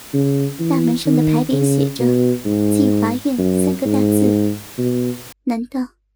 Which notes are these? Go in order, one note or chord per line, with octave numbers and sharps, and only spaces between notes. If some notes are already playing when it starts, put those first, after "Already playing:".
C#3
E3
D#3
C#3
B2
G#2
F#2
G#2
B2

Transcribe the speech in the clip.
大门上的牌匾写着“季华苑”三个大字，难道